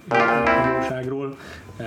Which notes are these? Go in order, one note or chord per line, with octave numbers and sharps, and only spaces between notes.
A#2 G4
F4
A#2
C4 E4
C4